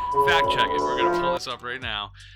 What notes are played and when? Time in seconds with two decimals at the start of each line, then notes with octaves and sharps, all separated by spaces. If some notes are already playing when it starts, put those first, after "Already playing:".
Already playing: B5
0.13 C#3
0.42 D2
0.71 D2
0.99 F3